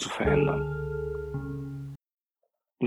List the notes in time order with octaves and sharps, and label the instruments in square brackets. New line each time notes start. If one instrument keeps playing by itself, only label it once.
[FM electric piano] C#2 D3 G#4 A4 F6
C#3